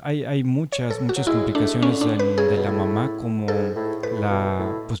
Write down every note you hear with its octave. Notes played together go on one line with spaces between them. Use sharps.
C#5
A4
F#4
F#3
G#3 E4
A3 D4
D3 C#4
D4
B4
C#3 G#4
B2
A2
G#2 A4
A2
A2 B4
B2
A2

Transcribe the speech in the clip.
hay, hay muchas, muchas complicaciones de la mamá, como la, pues